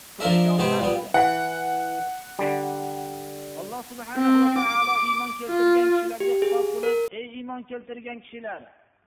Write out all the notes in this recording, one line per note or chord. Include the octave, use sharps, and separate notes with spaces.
F3 A#3 D4 A#4 E5
G#2 C3 B3 G4 C5 G5
A#2 G3 B3
E3 F#5
D3 G3
C4
D6
F4
G4
G#4
A#4